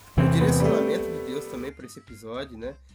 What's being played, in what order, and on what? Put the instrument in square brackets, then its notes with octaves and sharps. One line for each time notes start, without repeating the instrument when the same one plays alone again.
[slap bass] E2 C3 E3 [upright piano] C4
[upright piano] B3
G3
A3